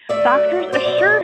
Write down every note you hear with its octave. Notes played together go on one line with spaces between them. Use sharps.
A3 D5 E5
F#3
F#3
C5 D5
B2 D5 E5
C#5 D#5